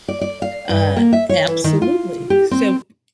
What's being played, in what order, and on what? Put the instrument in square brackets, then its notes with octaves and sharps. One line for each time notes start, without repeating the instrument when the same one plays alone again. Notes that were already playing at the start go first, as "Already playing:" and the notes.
[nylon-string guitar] D5
D5
F5
G2
A#3
E5
C#5
E3
D#3
F4
G4
C4